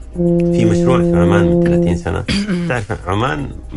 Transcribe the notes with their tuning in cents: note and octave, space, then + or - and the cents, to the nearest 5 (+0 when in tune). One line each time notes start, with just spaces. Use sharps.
F3 -25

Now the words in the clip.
في مشروع في عمان من 30 سنة. تعرف عمان